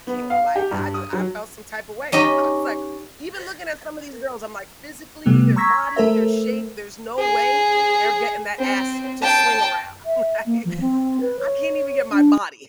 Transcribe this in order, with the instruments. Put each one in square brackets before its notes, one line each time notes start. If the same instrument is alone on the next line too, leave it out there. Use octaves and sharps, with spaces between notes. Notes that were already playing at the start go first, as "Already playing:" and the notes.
[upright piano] B3
F5
G4
G2
D#6
F#3
[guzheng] C#4 D#4 G4 D#5
[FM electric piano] C3 G3 A3 B3
A#5 C#6 E6 G#6 A#6 B6
A3 A4 A#4 C5 E5
[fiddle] G#4
C4
G5 A5
[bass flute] E5
A#3
F3
C4
B4
C#5
D4